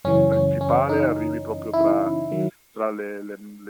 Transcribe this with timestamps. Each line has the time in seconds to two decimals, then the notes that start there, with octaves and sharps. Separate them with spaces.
0.04 F#2 C#3 E3 C#4
0.32 C#4
0.61 C#4
0.89 D#4
1.73 E4
2.32 D#3 F#3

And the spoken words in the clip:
principale arrivi proprio tra, tra le, le,